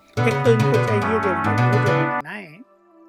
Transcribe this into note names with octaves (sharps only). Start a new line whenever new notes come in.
B2 D3 B3
C#3
B2
C#3
B2 D3
A2
F#2 A3 C#4
F#2
G#2 B3 D4
B2
B2 D3
C#3 E3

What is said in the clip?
एक तो इनको चाहिए जब ये भोजन बनाएँ